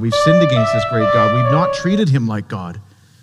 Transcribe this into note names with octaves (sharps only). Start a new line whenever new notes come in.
D5
E5
D5
C#5